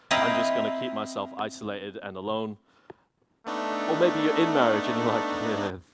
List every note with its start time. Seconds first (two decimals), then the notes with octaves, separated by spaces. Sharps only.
0.11 C4 E4 D#5 F5 A#5 B5
3.47 A3 B3 D4 D#4